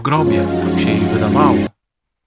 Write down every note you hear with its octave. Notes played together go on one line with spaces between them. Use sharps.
F#2 F3 G#3 C#4 F4
D#4 F#4
D#4 F#4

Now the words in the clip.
grobie, tak się jej wydawało.